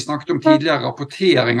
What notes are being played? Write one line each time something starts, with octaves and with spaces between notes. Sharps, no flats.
D#4